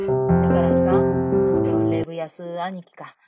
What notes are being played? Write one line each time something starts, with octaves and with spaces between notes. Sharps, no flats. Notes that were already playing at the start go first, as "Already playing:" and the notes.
Already playing: G3
C3
F2
C4
C4
C3
C3
G3
A2
A2